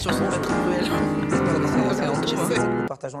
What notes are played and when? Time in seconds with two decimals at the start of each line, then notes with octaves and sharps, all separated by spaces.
0.08 G#1 G2 F3 B3 D#4
0.49 D#2 D#3 G#3 D4 F4
0.90 F2 D#3 G#3 D4
1.31 F1 F2 D3 G3 C4
1.72 B1 B2 G#3 C4
2.13 F1 F2 D#3
2.55 B1 B2 G#3 B3 F4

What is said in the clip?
chanson de. Patrick Bruel. Si vous Non, êtes mais en train de c'est- regarder ce hein. que nous partageons